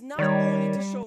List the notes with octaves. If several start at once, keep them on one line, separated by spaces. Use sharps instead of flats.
D#3 G3 C#5 D5